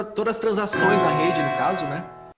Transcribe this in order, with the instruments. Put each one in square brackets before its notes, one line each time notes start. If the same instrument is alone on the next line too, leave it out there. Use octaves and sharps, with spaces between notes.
[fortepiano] B2 D3 E3 [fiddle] E4 F#4 [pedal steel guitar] C5